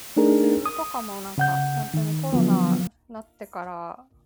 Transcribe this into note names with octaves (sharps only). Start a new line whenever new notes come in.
A3 D4 D#4 G#4 A#4
D#6
C#3 F#5 G6
D#3
D3 F3 F#3 B3